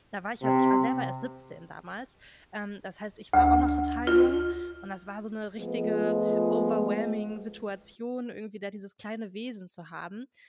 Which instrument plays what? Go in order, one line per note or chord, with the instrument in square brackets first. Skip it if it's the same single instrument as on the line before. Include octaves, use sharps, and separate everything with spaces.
[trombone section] C3
[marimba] D2
F4
[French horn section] F3 G#3 A3 B3 F4